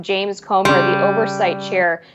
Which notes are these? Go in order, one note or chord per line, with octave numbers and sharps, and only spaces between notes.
C#3 G3 C6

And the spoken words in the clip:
James Comer, the oversight chair,